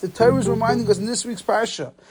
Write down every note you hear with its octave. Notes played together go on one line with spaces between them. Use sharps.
E2 C3 F3 G#3 F4
G4
G#4